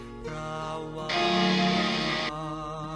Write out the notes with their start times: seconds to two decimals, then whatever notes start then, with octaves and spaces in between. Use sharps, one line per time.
1.10 D#2 F#3 A3 F4 G#4